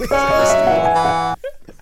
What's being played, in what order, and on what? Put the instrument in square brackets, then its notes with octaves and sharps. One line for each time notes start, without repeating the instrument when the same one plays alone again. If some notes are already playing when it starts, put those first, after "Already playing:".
[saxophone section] C#4 [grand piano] C#5
[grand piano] D#5
[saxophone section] F#3
[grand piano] E5
[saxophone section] E3 [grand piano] F#5
[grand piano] G#5
[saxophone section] E3
[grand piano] F#5